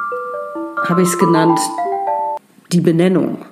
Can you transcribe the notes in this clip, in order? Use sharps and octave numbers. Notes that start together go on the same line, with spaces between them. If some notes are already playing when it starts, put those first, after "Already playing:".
Already playing: D6 F6
B4
D5
E4
D5 D6 F6
C6 E6
F4
C6 E6
A4 B5 D6
A5 C6
D4
G5 B5
E4
F5
G4
G5
D5 F5 A5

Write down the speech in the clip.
habe ich es genannt, die Benennung.